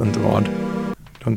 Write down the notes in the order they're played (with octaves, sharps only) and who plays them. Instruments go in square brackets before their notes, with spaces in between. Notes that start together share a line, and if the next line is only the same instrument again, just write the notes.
[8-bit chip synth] E3 G3 A#3